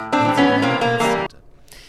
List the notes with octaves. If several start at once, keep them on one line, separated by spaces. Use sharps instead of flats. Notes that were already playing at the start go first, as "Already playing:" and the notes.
Already playing: A2
C4 D4
E3 G3
B3 C#4
A2 A#3 C4
A#3
E3 G3 A#3